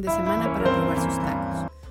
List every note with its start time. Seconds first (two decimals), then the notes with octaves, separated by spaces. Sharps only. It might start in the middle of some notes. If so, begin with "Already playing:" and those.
0.07 G2 E4 E5
0.26 E4 E5
0.36 E3 A#3
0.46 C#4 C#5
0.60 A#4
0.65 G2 C4 C5
0.94 E3 A#3
1.23 G2
1.51 E3